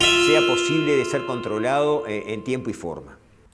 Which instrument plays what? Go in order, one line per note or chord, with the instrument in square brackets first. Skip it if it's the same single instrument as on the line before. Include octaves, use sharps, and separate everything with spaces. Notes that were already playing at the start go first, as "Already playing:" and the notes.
[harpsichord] F4 E5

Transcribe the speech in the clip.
sea posible de ser controlado eh, en tiempo y forma.